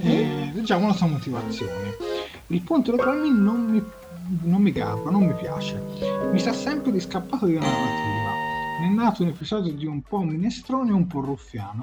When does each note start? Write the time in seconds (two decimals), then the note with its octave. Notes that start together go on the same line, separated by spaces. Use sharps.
0.05 F#3 A#3 A5
0.65 D#6
1.33 A2 A3 C4 A#4
1.57 A#4 B4 F#6
2.00 F4 G#4 C5 D#5
2.99 C5 C#6 D#6 F6
4.76 E3 A4 B4
5.22 D#5
5.45 D3 B4
5.56 G3
6.02 G3 B4 C#5
6.21 C4 D4 G#4 A#4 D#5
7.62 D#2 D#3 A#5 C6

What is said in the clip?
e leggiamo la sua motivazione. Il ponte ologrammi non mi, non mi garba, non mi piace. Mi sa sempre di scappato di narrativa. Ne è nato un episodio di un po' minestrone e un po' ruffiano.